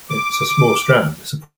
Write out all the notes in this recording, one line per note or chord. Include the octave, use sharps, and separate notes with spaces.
D6